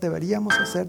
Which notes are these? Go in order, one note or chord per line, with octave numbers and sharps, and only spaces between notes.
G6